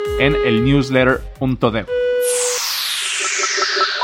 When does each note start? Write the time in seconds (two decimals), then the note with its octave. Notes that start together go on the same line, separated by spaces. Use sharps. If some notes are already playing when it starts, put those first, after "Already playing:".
Already playing: G#4
1.88 B4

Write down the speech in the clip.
en el newsletter.dev.